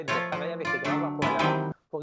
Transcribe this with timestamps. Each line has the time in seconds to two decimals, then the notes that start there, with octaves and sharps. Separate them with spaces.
0.08 F3 A3 F4 C#5
0.32 F3
0.65 F4 D5
0.84 D3 F#3 A3 D4
1.22 G#3 A#3 B3 E4
1.39 C3 D#3 E3 F#3 G3 C4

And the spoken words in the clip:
être de travailler avec les grands employeurs pour